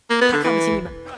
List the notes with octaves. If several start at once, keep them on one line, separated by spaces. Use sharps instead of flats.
A#3
B3
D3
E3